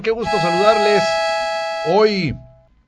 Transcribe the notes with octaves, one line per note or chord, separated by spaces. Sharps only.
E5 G#5